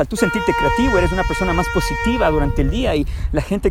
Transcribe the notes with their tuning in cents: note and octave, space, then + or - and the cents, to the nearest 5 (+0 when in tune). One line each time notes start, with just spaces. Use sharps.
A#4 +10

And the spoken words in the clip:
Al tú sentirte creativo, eres una persona más positiva durante el día y la gente